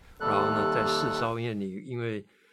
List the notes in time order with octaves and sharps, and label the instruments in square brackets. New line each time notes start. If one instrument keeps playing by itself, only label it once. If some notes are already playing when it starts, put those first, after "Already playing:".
[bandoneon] D#2 C3 G3 A4 F#6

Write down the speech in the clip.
然后呢再试烧，因为你因为